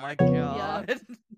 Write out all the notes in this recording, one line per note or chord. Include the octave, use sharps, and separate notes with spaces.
F2 C#3 F3 B3 C#5